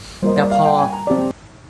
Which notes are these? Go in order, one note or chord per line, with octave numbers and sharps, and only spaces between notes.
G3 A#3 F4 A#4 C5 D#5
D5
F5
G5
G#5
A#5
C4 G4 D5